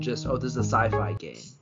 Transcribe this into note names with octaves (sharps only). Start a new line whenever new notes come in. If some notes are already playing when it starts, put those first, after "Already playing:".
Already playing: D#3
A#1
G#2
G#4 C#5